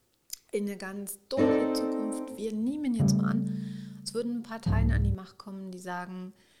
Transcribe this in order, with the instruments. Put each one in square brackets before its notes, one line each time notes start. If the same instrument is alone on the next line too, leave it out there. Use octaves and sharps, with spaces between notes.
[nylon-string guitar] C4 D#4 A4 D5
[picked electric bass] C#3 G3 A3
C2 G#2 F3